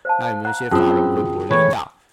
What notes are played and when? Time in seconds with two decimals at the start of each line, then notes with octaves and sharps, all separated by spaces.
0.05 C5 F5 A5
0.45 F#5 A#5 F#6
0.71 F#2 C4 F4 G#4 G5 A5 D#6
1.51 E3 A3 B4 C#5